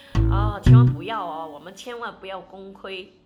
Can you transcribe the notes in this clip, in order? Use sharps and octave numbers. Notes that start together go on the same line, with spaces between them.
A1
B2
D4